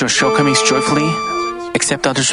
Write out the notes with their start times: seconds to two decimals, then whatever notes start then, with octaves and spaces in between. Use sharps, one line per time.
0.19 A3 A4 E5 D6
1.29 F4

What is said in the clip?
your shortcomings joyfully, accept others'